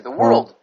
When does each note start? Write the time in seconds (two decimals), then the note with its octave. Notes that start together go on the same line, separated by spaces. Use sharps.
0.19 A#2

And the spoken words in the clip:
The world